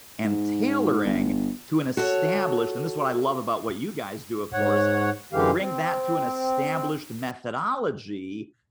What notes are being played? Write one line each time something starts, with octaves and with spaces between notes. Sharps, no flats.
G#2
G1
F#4 A4 C#5
G#2 C#5 F#5
F#2 D3 E3 G#3 G4 F5
C4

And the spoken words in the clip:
and tailoring to an established, and this is what I love about what you guys do, of course, bring that to an established methodology,